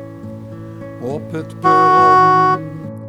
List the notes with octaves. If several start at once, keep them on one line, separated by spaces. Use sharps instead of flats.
F#4